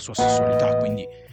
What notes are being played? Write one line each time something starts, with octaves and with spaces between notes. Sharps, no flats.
A1 A#3 F4 B4 D#5 F#5